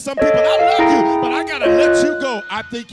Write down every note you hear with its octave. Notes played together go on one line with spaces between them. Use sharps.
A4 C#5 D#5
A4 F5
E4 G#4 G5 A#5 A#6 D7
F4 C#5 D#5
F#6